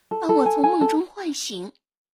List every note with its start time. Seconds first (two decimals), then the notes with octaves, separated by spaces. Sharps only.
0.11 A4
0.29 A4
0.46 G#5
0.64 G#5
0.81 A4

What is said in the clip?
把我从梦中唤醒。